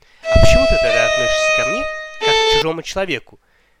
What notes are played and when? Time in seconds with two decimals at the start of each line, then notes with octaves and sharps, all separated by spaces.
0.25 E5
0.90 D#5
2.22 A4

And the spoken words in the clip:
А почему ты тогда относишься ко мне, как к чужому человеку?